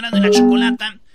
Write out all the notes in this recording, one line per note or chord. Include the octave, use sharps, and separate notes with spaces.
G3
G#4
B3